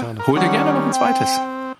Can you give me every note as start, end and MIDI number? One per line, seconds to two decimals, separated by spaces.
0.19 0.31 70
0.36 0.92 51
0.36 0.92 55
0.36 0.92 61
0.36 0.72 78
0.92 1.72 60
0.92 1.44 79